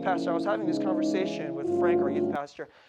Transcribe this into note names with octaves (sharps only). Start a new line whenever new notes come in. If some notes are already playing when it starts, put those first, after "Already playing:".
Already playing: C#3 F3 A#3 C#4
E4
C#3 E3 G#3 C#4 D#4
E4
G2 D3 F#3 A3 C#4 F4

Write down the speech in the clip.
pastor, I was having this conversation with Frank, our youth pastor,